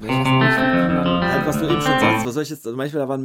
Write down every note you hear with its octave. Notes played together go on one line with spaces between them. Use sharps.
C3
C3
A3
C4
F2
F2
F3
G3
D2
D2
D3
C4
A2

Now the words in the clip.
Ne? Ich weiß auch nicht, wie, wie man. halt, was du eben schon sagst, was soll ich jetzt, also manchmal da war ein